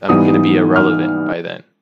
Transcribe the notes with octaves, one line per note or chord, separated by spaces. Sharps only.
G#2 E3 G3 B3 D#6
F6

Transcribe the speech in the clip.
I'm going to be irrelevant by then.